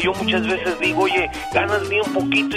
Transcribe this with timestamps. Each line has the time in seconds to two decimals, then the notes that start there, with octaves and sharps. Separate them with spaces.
0.03 F#2
0.21 A3
0.57 B4
0.80 D#4
1.11 G5
1.56 F4
1.71 G4
2.06 C#4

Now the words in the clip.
yo muchas veces digo, oye, ganas bien poquito